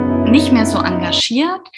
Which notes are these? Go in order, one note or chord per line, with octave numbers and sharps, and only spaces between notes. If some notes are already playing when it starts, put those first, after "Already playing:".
Already playing: F#2 C#3 F#3 B3 C#4 D#4
E4
D#4
E4
D#4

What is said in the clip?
nicht mehr so engagiert.